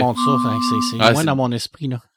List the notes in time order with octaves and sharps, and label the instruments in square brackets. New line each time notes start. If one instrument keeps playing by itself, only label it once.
[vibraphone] B3 C6 D6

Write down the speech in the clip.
remonte ça. C'est c'est Ah, loin dans mon esprit là.